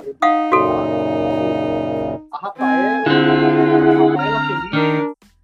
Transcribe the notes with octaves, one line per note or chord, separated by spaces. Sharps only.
D#4 F5 F#5 D#6
F#2 A#2 C#3 F#4 A4
C4 G#5
D3 C4 E4 F4 G#4 F#5
A#5 F6
D#3 D4 A#4